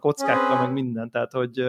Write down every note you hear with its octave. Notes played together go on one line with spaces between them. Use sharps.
C4 C#4 G#4 B4